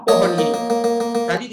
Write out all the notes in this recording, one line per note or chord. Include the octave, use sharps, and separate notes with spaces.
A#3 C#5 D#5
F3
A#3
A#3
A#3
A#3
A#3
A#3